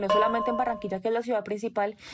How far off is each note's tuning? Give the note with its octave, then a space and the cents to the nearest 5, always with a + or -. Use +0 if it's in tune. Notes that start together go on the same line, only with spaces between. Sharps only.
D#5 -20 C6 +5